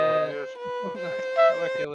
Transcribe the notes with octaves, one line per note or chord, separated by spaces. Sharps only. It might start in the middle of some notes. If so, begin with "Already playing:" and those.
Already playing: C5 D#5
B4
C5
E5